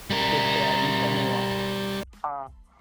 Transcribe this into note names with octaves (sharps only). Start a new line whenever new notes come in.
G3 A#4